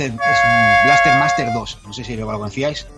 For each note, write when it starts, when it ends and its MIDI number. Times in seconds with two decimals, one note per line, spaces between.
0.21 1.43 73
0.21 1.58 77